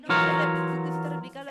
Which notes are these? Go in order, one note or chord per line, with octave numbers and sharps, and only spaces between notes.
E3 F#3 F4 A#4 C#5